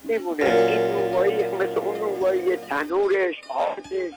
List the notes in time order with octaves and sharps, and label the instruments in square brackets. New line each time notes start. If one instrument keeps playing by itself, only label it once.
[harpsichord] F#2 A#2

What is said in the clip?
میمونه. این نونوایی مثل اون نونوایی تنورش آبش